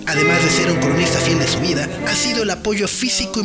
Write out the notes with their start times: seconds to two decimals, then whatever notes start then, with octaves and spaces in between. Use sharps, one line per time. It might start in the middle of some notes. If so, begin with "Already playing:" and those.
0.16 F2 C3 E3 G#4
1.38 F4
1.98 D4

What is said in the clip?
Además de ser un cronista fiel de su vida, ha sido el apoyo físico y